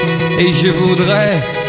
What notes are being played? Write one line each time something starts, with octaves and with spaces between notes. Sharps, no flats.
E3
E3
E3
E3
D3
D3
D3